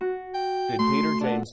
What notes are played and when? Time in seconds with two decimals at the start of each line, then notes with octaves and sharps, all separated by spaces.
0.01 F#4
0.34 G5
0.79 A3 C6
1.21 D4 A4 F#5